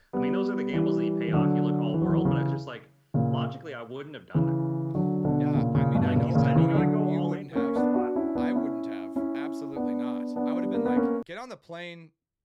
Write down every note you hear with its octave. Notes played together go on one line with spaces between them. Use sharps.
G3 B3
E3 G3
E3
D3 F#3
E3
F#3
E3
F#3
C#3 E3
A#2 C#3
C#3 E3
D3 F#3
B2 D3
A#2 C#3
A#2 C#3
G2 B2
A#2 C#3
A#2 C#3
C#3 E3
D3 F#3
A#3 C#4
B3 D4
D4 F#4
C#4 E4
B3 D4
C#4 E4
C#4 E4
B3 D4
B3 D4
G3
A#3
B3
A#3 C#4